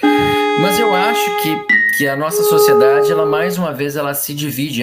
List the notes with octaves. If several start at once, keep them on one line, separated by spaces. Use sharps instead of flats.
D4 G#4
A#6 B6
G#4